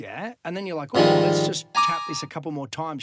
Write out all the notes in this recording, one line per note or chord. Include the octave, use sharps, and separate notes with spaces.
G#2 D#3 F3 G3 G#3
G#5 A#5 D6 D#6